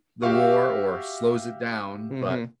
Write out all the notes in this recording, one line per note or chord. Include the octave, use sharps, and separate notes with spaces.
F#4 G4 E5 F5 C#6